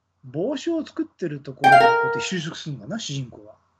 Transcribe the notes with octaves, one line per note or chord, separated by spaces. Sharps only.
G5
F5
A#4